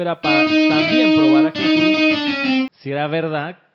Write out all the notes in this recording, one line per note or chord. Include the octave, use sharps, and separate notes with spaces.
D#4
D#4
D#4
E4
D#4
D4
D#4
D#4
D#4
D4
C#4
C4